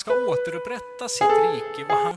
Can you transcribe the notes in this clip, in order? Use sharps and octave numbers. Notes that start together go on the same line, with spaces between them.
B4
G#4
A4
G#4